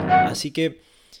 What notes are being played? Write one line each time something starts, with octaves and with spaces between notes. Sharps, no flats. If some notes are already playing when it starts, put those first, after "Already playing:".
Already playing: G#1 F#2 D#3
F#5